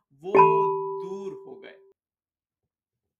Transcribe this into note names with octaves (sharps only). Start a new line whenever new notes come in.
G4 A5 B5